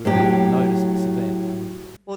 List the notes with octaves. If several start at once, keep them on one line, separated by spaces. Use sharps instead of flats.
A2 F#3 G4